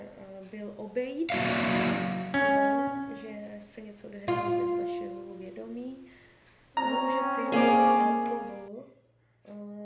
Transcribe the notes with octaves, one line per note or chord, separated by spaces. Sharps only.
F#3 A#3 F#4 D5 E5 F5
C#4
F4
C4 C#4 A#5
A#3 G#4 D5 F5